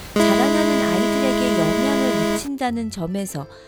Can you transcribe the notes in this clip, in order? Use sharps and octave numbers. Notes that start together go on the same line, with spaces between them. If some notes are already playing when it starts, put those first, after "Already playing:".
G#3 E4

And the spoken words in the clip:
자라나는 아이들에게 영향을 미친다는 점에서